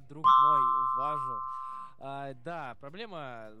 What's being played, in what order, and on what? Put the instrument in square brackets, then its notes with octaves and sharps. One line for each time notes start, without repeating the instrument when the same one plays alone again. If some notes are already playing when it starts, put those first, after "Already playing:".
[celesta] C6 D6 E6